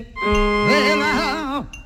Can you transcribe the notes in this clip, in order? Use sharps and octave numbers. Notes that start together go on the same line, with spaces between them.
G#3 C6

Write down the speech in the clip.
de la